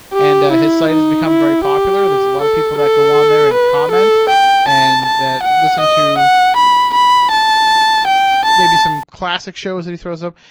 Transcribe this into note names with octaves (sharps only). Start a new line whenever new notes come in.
G4
E4
D#4
E4
G4
A4
A4
B4
A4
G5
A5
A5
F#5
D#5
F#5
B5
B5
A5
G5
A5